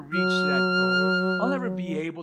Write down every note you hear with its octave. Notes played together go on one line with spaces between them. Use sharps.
F#3 F6